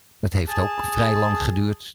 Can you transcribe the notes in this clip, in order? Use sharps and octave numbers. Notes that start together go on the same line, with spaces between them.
G#4 A5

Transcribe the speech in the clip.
Dat heeft ook vrij lang geduurd.